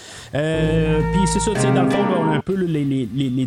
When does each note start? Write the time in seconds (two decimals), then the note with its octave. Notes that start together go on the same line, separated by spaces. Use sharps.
0.54 A1 A5
0.89 A#4
1.55 C3 D#3 G#3 G4 F5
1.90 G3 A#3 D4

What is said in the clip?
Euh, puis c'est ça, tu sais, dans le fond, là, on a un peu les,